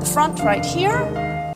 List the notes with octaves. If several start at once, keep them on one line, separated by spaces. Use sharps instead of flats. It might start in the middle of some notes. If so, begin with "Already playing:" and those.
Already playing: G1 G2 D3 F3
F1 D#2 D3 F5
D#2 D#3 G#3 D#5
F5